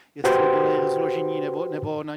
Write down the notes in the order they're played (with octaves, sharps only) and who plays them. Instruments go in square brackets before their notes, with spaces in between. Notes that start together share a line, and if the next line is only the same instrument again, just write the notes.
[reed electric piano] F#4 G4 B4 C5 G5 C6